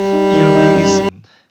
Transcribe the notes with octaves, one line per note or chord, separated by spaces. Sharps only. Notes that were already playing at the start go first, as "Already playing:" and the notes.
Already playing: G3
D#4
D#3
D#4
F#2